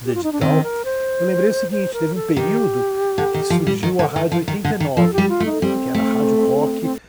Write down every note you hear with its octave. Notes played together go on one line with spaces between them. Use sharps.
G4
F4
D#4
D4
D#3 C4
A#4
C5
C5
A#4
A4
D#3 G4
D3
D#3
F3
G3
D#3
D3
D#3
F3
D#3
D3
D#3
F3 A4
G3 G4
F4
A3
D#4
G3 C4
A3
C4